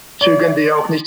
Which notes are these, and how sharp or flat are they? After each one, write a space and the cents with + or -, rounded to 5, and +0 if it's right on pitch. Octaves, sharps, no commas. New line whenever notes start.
D5 -45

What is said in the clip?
zögern wir ja auch nicht.